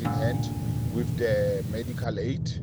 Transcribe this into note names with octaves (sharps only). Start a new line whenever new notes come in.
A#2 D3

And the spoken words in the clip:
in hand with the medical aid.